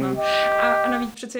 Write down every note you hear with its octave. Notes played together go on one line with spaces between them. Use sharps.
G4 D#5